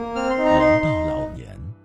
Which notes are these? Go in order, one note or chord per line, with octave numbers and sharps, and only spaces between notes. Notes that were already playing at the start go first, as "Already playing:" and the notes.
Already playing: A#3
C4 F6
C6
D#4
A#5
D#4 C6
D#4